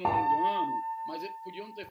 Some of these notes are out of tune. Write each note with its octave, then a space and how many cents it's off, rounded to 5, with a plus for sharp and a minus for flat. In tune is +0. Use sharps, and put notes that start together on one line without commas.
A5 +30